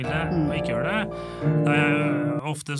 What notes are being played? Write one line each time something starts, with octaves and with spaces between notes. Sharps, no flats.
F1 A#1 D#2 A#3 E5 F#5
E4 D5
C6 D6
A#2 D3 D#3 A3 D4 F4
A#2 G3 A#3 B3
D4 F4 F#4 D#5